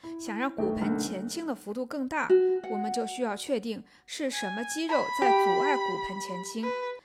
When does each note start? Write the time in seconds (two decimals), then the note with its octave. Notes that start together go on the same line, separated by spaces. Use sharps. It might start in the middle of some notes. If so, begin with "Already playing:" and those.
0.03 E4
0.58 G1 D#2 A3 G5
0.81 B1 D3 A#3
2.29 F#4
2.64 F#5
4.32 G#5
4.89 B5
5.22 G4
6.62 B4